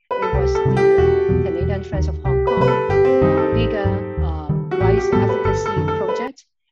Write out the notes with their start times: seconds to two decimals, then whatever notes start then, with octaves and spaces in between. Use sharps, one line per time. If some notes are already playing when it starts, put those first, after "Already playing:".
0.11 B4
0.22 A4
0.33 C2 G4
0.55 A4
0.65 C3 D#3
0.71 G3
0.77 G4
0.98 E1 F#4
1.29 E2 B2 F#3
1.61 E1
1.93 D#2 D#3
2.25 C2 G4
2.47 B4
2.57 C3 F#3 B4
2.68 A4
2.89 G1 G4
3.05 C4
3.22 F#2 D#3 G3 D#4
3.37 A4
3.53 A1
3.85 G2 F#3
4.17 D#2
4.49 D#3 G3
4.71 F#4
4.80 A1 G4
4.97 G4
5.12 A2 G3 B3 A4
5.29 B4
5.45 G1 A4
5.66 A4
5.77 F#2 D#3
5.88 A4
6.08 B4